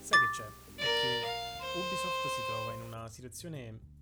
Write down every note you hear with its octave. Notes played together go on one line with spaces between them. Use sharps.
D6 A6
A#4 D5
F5
C5